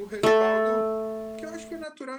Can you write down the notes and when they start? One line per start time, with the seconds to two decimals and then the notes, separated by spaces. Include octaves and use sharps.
0.23 A3 A4